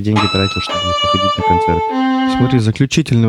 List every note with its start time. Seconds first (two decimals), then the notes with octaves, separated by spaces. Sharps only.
0.15 E6
0.69 D5
1.41 A4
1.92 C4